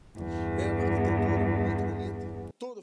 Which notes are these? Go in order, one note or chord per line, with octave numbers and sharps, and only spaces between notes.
E2 G2